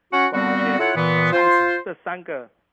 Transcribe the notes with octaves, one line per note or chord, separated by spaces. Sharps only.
C#4 F#4 F#5
A#2 G3 B3 C4 F#4
E4 F4 A4 C#5 F#5
A#2 E3 B3
F4 C5